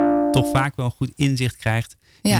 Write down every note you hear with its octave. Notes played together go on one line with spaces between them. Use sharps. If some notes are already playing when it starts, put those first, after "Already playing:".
Already playing: D4 F4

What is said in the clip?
toch vaak wel een goed inzicht krijgt ja.